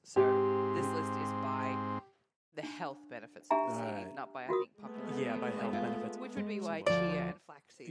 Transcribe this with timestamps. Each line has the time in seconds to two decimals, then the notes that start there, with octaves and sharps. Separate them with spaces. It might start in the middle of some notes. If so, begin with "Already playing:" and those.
0.16 G#2 C4 G4
2.63 D4
3.51 D4 G4 E5 G#5 A#5
4.49 F4 F#4 A#4 D#6
4.81 G#3 A3 B3
5.73 F4
6.37 G#3
6.86 D2 F3 D5